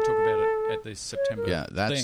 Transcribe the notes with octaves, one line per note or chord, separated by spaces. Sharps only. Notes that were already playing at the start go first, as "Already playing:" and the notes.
Already playing: A4
C#5
A#4